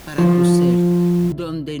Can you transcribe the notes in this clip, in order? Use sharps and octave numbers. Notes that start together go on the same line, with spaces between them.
F3